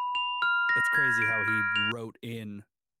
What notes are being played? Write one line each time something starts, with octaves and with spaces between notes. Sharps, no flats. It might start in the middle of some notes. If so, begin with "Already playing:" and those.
Already playing: B5
F7
F6
A#6
G#6
D7
F6
F7